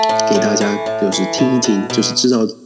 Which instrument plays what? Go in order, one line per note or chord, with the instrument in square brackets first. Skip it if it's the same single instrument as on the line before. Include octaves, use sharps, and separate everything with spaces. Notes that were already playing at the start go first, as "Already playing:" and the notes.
Already playing: [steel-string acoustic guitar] A3
A2
A2
E3
A2
E3
B2
B2
B2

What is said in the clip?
给大家就是听一听，就是知道